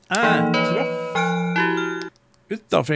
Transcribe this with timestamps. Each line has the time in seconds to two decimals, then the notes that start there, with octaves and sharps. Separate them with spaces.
0.23 E3 F3 A#3 D#4
0.54 B4 C#5 D#5 B5
1.15 F3 G#5 F6 F#6 D7
1.56 E4 F#4 G4
1.77 F6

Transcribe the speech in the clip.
jeg traff utafor